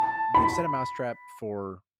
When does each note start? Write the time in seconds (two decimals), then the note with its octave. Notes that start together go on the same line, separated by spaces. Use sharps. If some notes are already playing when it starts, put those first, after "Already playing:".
Already playing: A5
0.35 B5